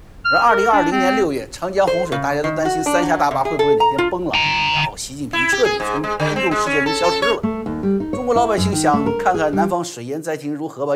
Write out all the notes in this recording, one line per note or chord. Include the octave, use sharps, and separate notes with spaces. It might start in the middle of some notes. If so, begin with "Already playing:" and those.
F6
A#4
D4
C4
C5
C#3
D#3
F#4
D4
F#3
C3
G#4
A4
A#5
F4
G5 A#5
E4
G4
G#4
G#2
G#3
D3
C4
G#3
C#4
A4
A4
C#5
A3
D#2
G3
D#4
C#5
E4
F#2
D#3
A3
A#4
G#4
G3